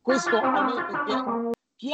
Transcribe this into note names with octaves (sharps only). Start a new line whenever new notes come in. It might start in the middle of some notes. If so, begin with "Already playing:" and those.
F4
F4
C4
D4
C4
F4
D4
C4
A#3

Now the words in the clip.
questo a me perché chi